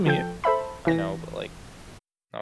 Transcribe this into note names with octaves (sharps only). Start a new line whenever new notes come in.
F3 A4 G5 G6
A4 C5 E5 B5
E3 A#6